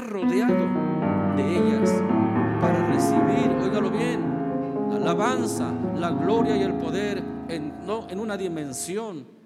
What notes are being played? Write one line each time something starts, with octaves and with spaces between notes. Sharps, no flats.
B3
F#3
D#3
G2
D4
A3
F#3
A2
D#2
F3
C#3
D#2
C4
A3
E3
C#3
C4
G#3
F3
A2
E2
F#3
C#3
E2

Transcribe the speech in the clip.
rodeado de ellas para recibir, óigalo bien, la alabanza, la gloria y el poder en, no, en una dimensión